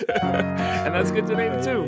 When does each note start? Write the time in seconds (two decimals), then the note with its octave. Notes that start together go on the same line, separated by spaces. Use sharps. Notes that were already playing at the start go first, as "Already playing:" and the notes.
0.09 F5
0.17 F#5
0.22 F#2 C#3 F#3 F5
0.34 D#5
0.59 F#2 F5
0.66 F#5
0.75 F5
0.96 D#3 F#3 A#3 F4
1.34 F#2 F#5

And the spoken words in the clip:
and that's good to name Yeah, too.